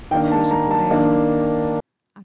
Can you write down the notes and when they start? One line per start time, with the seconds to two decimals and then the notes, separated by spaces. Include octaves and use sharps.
0.11 D#3 A#3 D4 G5
0.32 A5
0.51 A#5
0.71 A5
0.91 D#3 A#3 D4